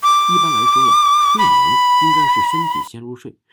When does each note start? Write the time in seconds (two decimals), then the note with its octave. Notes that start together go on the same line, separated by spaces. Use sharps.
0.03 D6
1.39 B5